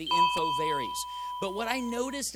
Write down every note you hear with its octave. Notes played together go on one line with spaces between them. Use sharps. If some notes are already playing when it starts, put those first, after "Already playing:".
B5 G7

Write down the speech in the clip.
the info varies. But what I noticed